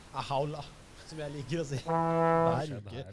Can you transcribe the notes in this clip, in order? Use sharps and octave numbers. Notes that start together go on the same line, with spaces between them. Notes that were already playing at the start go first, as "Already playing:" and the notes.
E3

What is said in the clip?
Ahaula, som jeg liker å si hver uke.